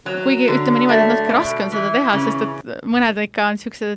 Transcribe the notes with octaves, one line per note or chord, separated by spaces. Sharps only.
F#3
D3
A3
B2
E3
C#3